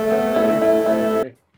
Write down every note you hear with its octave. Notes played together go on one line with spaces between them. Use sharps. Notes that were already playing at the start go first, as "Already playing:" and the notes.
Already playing: A3
B3
A3 E4
E4
A3 E4